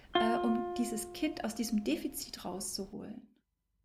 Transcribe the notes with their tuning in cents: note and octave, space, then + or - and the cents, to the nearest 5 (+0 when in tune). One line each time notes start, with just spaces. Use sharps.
F4 +20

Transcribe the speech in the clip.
äh, um dieses Kind aus diesem Defizit rauszuholen